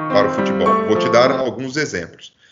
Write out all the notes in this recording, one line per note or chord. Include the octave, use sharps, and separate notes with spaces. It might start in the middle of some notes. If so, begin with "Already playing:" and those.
Already playing: D#3 F4 C#6
C4
G3
A3 C#6
F3
C4